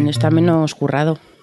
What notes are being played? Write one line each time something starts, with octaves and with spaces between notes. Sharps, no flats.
A#2